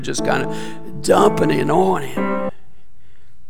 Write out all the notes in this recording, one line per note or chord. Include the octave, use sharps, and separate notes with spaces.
E3 A3
E3 A3
G3 C4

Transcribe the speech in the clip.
just kind of dumping it on him